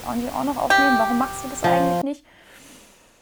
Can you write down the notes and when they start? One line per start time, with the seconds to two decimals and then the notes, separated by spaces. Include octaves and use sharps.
0.70 G4
1.64 F3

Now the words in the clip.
ich auch nicht auch noch aufnehmen. Warum machst du das eigentlich nicht?